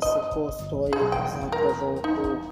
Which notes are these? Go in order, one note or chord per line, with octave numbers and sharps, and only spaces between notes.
D#5
G#4
G5
A#4
D#4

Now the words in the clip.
se ko stoji zapravo u